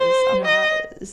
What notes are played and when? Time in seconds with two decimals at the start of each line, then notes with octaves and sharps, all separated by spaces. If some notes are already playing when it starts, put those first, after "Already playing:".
Already playing: C5
0.45 D#5